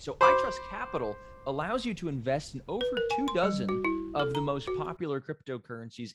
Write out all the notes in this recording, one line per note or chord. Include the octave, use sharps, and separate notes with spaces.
C5 B5 D6
B4
A#4
G#5
C6
G3
F#4
E4
A4
A#5
F#4